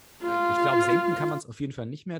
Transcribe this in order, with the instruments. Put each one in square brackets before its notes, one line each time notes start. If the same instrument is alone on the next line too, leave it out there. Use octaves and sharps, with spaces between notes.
[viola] F4